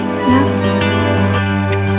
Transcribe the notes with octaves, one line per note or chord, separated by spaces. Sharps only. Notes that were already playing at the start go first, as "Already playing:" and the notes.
Already playing: E3 G#3 B3
B5
A#5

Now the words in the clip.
Nhá.